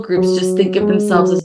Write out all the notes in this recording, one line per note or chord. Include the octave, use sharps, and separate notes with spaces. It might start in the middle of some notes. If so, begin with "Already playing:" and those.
F#3
G#3
F#3